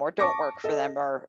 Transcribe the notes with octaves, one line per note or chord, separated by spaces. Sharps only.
A5 C#6 D6 A#6
A4 D#5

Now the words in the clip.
or don't work for them or